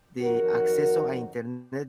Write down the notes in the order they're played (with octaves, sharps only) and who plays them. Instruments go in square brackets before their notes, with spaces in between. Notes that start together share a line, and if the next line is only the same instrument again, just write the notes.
[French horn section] F2 D#3 F#3 F#4 A#4